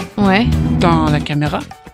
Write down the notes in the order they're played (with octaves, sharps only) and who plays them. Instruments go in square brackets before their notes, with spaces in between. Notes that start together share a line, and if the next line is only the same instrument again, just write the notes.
[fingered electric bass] B2
[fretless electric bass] D#2
[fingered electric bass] A#1 B3